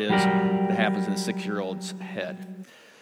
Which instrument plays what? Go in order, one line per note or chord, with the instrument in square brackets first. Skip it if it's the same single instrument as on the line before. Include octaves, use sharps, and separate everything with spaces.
[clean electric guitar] F#3 G3 G4 A#4 D5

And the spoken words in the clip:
is that happens in a six year old's head.